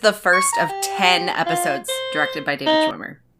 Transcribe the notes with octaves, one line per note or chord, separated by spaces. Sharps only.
C#6
A#5
G4
F4
C5
D#4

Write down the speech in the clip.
the first of 10 episodes directed by David Schwimmer.